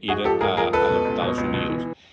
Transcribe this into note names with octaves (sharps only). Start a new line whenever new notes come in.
G#2 F#4 G#4
F3 G4 A4
G#2 G#4 A#4
F3 G#4 A#4
C#2 A4 B4
B2
C#2
B2
C#2
B2
E3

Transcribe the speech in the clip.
ir a, los Estados Unidos.